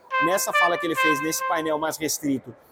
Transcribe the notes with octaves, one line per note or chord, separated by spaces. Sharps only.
C5
D5
C5
C5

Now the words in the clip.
Nessa fala que ele fez nesse painel mais restrito,